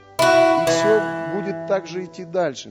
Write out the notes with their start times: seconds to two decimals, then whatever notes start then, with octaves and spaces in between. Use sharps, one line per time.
0.19 E4 F#4
0.67 E3